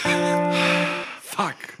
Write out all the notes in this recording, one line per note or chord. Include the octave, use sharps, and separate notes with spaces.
F3 D4